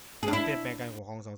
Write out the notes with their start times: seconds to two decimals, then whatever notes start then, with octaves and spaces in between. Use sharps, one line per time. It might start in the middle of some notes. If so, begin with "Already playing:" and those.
0.23 G#4
0.28 D4
0.33 E4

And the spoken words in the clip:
หลังเปลี่ยนแปลงการปกครอง